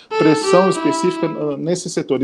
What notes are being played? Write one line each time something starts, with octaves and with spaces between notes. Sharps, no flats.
A4
G4
E4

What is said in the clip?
pressão específica uh, nesse setor.